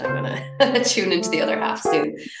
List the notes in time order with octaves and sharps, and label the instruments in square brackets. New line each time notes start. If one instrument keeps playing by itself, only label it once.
[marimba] C#3 C6 G6 [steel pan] C5
[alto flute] A3
[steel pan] F#4 G#4 [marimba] A#4 F5 G5